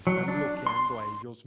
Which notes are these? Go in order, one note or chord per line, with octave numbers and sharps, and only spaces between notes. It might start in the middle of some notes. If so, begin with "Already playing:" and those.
F#3
D4
C6